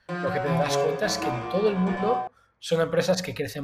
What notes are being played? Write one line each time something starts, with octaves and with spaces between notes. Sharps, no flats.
F3
F#3
E3
C3
C#3
C3
G#2
A2
A#2
A#2
C3
B2
A#2
B2